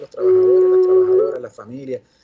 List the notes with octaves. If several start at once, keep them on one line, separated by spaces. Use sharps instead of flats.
F#4
A4